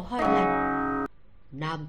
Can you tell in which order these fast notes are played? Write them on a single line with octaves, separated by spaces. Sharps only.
D#4 F#3 C#3